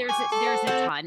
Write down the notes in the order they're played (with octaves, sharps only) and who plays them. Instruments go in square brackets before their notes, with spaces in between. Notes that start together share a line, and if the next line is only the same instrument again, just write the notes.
[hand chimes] G5 C#6 D6 [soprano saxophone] G#5
[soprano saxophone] A4
[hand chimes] C5 F#5
[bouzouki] C4 F#4 A4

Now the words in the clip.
There's a, there's a ton.